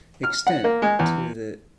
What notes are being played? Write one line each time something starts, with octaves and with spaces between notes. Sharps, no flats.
F6
F#5
A#3
G#3
E2